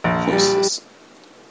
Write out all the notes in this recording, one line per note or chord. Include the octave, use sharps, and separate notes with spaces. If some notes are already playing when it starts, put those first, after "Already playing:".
A#1
G3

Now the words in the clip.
本質です。